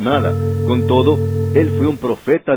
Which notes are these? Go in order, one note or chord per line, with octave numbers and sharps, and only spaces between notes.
G2 C#3 A#3 A4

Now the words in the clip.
nada, con todo, él fue un profeta